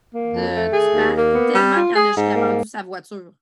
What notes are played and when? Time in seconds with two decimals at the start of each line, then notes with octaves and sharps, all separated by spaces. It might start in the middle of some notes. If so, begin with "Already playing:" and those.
0.13 A#3
0.33 F2
0.54 A3
0.74 G#4
0.94 D#2
1.14 A#3
1.35 B3
1.55 G3
1.76 F4
1.96 G#4
2.17 G#2
2.36 A#3